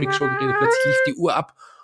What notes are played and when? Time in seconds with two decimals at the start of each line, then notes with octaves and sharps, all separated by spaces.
0.03 G4
0.20 G4
0.37 G#4
0.47 G4
0.55 G#4
0.65 A#4
0.73 C5